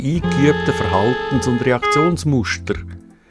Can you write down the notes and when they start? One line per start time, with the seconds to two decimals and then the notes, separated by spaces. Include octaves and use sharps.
0.24 F3 G#4 A4
1.82 G#4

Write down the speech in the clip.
eingeübten Verhaltens- und Reaktionsmuster.